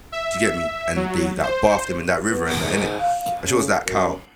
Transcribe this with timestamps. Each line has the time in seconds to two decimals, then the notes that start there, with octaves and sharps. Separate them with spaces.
0.12 E5
0.96 F#3
1.43 C5
2.27 B3
2.59 G#2
2.99 F5
3.41 C#3
3.82 F#2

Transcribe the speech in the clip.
Do you get me? And they like bathed them in that river and that, innit? And she was like, how